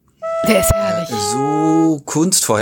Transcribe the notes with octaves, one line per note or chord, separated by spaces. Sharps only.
E5
G#4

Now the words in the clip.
der ist herrlich. So kunstvoll.